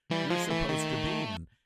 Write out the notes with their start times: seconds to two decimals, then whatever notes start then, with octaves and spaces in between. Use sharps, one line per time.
0.11 E3 G3
0.30 F3 G#3
0.50 E3 A3
0.69 D#3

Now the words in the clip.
you're supposed to be, and